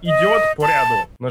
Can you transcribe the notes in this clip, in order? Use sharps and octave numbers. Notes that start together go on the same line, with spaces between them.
D#5
A5